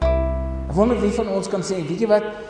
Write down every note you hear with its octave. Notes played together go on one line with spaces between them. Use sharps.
C2 E4 D6